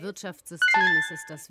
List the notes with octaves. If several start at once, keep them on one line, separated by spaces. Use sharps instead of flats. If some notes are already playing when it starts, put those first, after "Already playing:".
F#6
C7
A5
G#6
A6